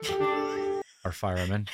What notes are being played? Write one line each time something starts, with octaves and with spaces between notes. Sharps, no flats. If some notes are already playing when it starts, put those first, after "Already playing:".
Already playing: A4
G4
D4
A4
G4